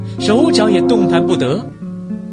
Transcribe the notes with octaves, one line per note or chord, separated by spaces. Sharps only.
C4 F4